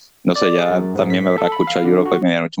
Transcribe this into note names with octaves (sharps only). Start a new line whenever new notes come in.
D5
G#4
F#2
G#2
B6
A4
B5
F5
D3
F#4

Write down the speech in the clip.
no sé, ya también me habrá escuchado Europa y Medianoche